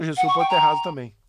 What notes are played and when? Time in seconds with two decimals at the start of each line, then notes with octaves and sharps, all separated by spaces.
0.17 F#5
0.28 C#6
0.39 G5
0.50 A#5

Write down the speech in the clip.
o gestor pode estar errado também.